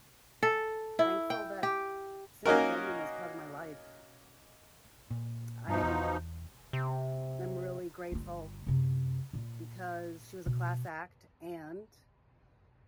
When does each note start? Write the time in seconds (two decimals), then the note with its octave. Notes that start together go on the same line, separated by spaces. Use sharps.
0.43 A4
0.99 E4
1.30 G5
1.63 G4
2.46 A#3 C#4 D#4 F#4 A#4
5.11 A#2
5.68 G2 B2 F3 D#4
5.83 E2
6.73 C3
8.12 G1 F4
8.67 F#2 C3
9.33 A#2 F4
10.46 B2